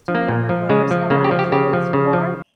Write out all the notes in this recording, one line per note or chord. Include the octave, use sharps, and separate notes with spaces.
F3
A#3
A#2
F3
C#3 G#3
F3
C#3 A#3
G4
F3
G4
C#3 G4
F3
C#3
F3